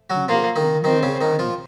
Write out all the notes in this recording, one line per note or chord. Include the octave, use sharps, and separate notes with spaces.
F#3 F#4
F3 A#3 F4
D#3 D#4
D#3 C4 D#4
C#3 C#4
D#3 D#4
F3 F4